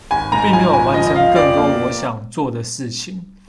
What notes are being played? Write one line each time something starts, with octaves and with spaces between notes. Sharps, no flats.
G#1 G#5
G#2 A#5
F3 G#5
G#1 G#5
F3 D#5
D#5
F3 F5
F2 D5
A#3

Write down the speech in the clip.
我并没有完成更多我想做的事情，